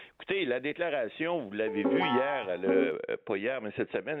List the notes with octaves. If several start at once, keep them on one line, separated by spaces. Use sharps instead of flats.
A4
C4 C#4 G4 A4 B4
F#5 G#5 A#5 C#6 E6 A6
B3 C#4 G4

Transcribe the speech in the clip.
Écoutez, la déclaration, vous l'avez vu hier, elle a, euh, pas hier, mais cette semaine,